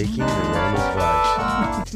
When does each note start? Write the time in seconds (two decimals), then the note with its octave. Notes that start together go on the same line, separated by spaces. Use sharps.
0.20 D#2 G#3 D4 D#4 A5 F#6
0.55 C#5 D5 F5 A5 B5
0.74 B3 C#4 G4 A#4 D5
0.97 A4 B4 D5 E5 A5
1.38 A#2 G#3 A#4 F#5 C#6 E6
1.61 A#3 D4 E4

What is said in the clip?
Taking your own advice.